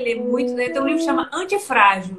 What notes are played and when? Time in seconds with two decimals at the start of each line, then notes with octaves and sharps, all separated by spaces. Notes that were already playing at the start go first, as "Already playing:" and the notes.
0.15 B3
0.68 E4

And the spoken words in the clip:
lê muito, né? Tem um livro que chama Antifrágil.